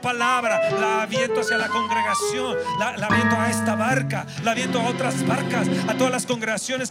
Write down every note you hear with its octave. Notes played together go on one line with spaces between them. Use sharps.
C6
E5
G4
C5
A4
F#6
C6
A#5
D6
G#4
B4
B5
G#2 A3 A#4 D6 G#6 A#6
C#3
C#3 F#3 C4 F4 C5 B5